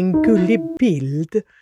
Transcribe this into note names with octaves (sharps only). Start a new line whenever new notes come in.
D#4
E4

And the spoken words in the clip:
en gullig bild